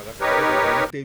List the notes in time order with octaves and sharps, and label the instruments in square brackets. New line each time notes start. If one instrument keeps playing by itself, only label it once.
[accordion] D#4 G4 A#4 B4 C#5